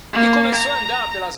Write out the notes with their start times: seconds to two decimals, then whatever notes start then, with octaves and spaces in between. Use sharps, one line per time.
0.13 A#3
0.55 A#5